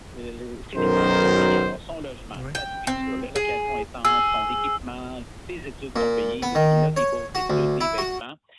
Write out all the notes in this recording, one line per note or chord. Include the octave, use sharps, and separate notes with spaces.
B1 F#2 D#3 F#3 A#4 C5
G5
C4
G#4
G#4 E6
A#2
B3
D#3
C#5
F#4
D2
E4
F#4